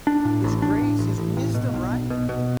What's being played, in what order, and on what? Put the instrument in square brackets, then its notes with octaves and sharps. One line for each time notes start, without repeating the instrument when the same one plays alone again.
[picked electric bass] D4
A2
A1
D4
A2
A1
A1
A2
B2
B1
B1
B2
B2